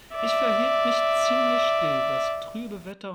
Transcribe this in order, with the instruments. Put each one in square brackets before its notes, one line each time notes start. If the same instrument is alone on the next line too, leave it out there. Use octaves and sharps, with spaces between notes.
[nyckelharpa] D5 E5